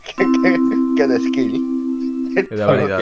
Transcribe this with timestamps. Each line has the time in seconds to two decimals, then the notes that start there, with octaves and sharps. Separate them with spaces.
0.18 C4 E4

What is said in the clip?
que, que, que de skill. De habilidad.